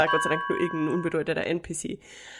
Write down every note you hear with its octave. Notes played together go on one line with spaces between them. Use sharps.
B5 C#6 G6 G#6 F#7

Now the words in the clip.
war Gott sei Dank nur irgendein unbedeutender NPC.